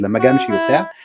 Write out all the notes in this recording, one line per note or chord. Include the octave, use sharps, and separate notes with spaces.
F#4
E4